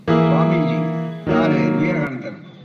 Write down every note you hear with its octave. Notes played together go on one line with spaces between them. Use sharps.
E3 A#3 E4 G#4
D#3 F#3 A#3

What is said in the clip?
சுவாமிஜி யாரு? விவேகானந்தர்.